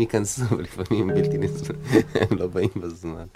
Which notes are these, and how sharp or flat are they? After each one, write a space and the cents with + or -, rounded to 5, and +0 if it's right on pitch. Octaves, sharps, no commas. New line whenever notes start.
D#3 -40 F#3 +0 G#4 +0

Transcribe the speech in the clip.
ייכנסו, ולפעמים הם בלתי נסבלים, הם לא באים בזמן.